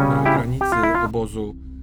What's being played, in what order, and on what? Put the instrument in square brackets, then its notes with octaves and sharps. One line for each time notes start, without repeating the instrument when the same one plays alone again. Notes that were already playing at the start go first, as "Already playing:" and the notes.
Already playing: [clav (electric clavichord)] C#3 G3 C#4
E4 G4
G4
F4
E4
F4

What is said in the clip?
na granicy obozu